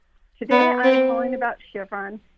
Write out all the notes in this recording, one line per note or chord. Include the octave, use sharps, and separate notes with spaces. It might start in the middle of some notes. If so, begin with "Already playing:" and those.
B3
C4